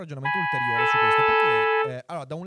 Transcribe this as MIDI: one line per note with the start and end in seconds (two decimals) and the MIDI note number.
0.25 1.81 80
0.25 1.81 83
0.77 1.86 69